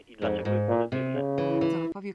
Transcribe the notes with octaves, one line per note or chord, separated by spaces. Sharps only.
F2 G#2
G#2
A#2
C3
C#3
E3
E3